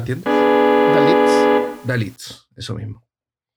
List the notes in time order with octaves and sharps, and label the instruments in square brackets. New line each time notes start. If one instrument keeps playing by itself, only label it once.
[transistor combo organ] B3 D4 G#4